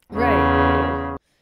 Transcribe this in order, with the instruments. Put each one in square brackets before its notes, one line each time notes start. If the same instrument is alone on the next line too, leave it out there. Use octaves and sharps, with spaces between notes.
[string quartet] E2 C#3